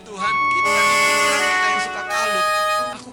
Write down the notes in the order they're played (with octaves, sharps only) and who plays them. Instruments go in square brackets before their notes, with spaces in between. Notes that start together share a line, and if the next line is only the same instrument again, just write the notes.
[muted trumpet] C#6
[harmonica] G#3 D4
[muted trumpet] F#4
[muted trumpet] D#5 [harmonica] G#5